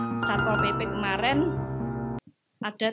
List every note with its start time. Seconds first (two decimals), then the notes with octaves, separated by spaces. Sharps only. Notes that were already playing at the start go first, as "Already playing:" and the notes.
Already playing: A#2 D#6
0.11 A#2
0.23 F6
0.34 C2 F6
0.54 F6
0.59 C2 E6
0.84 G3
1.07 G3
1.32 C2
1.56 C2
1.80 A#2